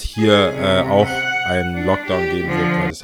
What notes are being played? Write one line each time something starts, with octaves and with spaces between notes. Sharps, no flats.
G#4
C3
F#5
D4
G4
D3 F3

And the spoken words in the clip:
hier äh, auch einen Lockdown geben wird, weil das